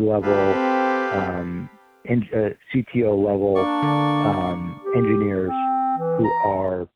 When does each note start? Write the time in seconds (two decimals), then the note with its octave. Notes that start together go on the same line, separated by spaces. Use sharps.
0.23 D2 G4 A4 B4 F5
0.52 C4
3.55 A#3 D4 D5 C#6
3.82 D3
4.83 G4
5.45 C4
5.97 E3
6.24 A#5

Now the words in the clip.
level, um, in, uh, CTO level um, engineers who are